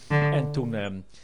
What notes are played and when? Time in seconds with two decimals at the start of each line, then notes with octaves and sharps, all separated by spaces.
0.11 D3